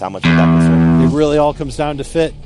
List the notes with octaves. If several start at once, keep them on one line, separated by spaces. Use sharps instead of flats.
E2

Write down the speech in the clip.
How much would that concern you? It really all comes down to fit.